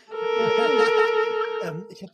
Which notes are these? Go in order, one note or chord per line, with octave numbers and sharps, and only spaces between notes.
A4 A#4